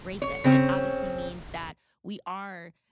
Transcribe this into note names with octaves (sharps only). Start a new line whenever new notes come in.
C#5
C#3 C4 C#4